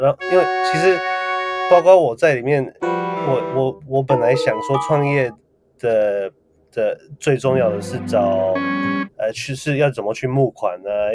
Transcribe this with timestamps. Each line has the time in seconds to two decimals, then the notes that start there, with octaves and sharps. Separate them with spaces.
0.20 F#4 C#5 F#5
2.82 F3 G3 F#4 B4
3.16 E3
4.10 D#4 E4 B4 A5
4.34 A#4
4.51 B5
4.74 G#5 D6 D#6
7.42 G2 F3 B3
8.55 G3 C#4